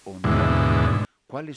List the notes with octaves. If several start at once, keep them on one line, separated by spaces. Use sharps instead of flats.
D#2 G#2 B2 D3 E3